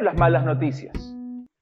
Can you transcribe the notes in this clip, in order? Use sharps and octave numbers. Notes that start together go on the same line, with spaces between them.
C3
B3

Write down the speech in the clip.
las malas noticias.